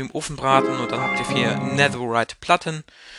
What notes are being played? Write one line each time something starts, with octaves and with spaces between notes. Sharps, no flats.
G3 E4 G#4 C5
G3 F5 G#5 C#6 D6
G#2 C#3 G3 C#4